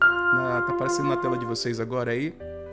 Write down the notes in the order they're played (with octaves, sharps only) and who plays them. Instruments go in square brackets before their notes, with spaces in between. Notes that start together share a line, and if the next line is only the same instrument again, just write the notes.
[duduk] F4 [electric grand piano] F6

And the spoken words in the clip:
na, tá aparecendo na tela de vocês agora aí